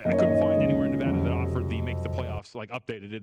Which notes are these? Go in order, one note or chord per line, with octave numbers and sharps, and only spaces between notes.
F#2 D#3 A#3 D#5
C#5
D#5
C#2 C#3 G#3
F2 C3 F#3